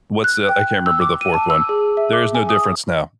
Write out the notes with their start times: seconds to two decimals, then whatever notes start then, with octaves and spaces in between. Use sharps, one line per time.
0.24 F#6
0.49 G5
0.86 E6
1.01 D6
1.21 D#7
1.34 A5
1.50 E6
1.69 G#4
1.97 E5
2.13 D6
2.35 G#5
2.49 D#6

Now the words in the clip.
What's the? I can't remember the fourth one. There is no difference now.